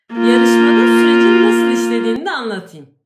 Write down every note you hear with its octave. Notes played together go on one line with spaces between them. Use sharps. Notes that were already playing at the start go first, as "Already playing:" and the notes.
A#3 F4